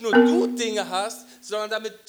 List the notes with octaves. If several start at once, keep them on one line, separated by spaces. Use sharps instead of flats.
B3 C4 A#4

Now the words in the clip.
nur du Dinge hast, sondern damit